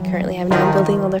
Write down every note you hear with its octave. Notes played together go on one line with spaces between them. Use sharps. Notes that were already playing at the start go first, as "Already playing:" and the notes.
Already playing: E3 F#3
D#3 F3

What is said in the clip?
currently have now. I'm building all the